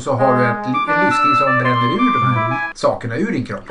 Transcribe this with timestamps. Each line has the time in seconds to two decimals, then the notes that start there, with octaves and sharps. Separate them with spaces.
0.18 G#3
0.74 D6
0.87 D4
1.11 E6
1.46 D5
1.65 C6
1.99 D6
2.35 E4
2.51 G#5